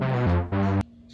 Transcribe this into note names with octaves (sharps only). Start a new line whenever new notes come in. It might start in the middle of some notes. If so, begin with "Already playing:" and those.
C3
B2
F2
G2